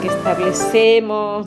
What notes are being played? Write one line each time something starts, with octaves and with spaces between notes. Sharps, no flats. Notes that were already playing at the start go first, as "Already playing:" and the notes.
Already playing: A2 G3 C4
D5
E5
D3 A3 C4 D5
G4